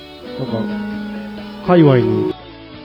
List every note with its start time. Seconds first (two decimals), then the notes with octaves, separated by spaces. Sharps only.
0.23 B3
0.36 A#3
0.48 G#3
1.66 F#3
2.14 D#3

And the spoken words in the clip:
なんか、界隈に